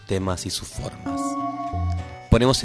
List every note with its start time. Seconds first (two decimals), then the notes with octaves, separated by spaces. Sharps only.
1.06 C#4 D4 F5 C#6
1.73 F2